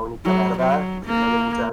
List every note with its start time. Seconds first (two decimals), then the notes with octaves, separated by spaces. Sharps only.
0.25 F#3
0.59 F#3
1.06 A#3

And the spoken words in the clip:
única verdad, sino que muchas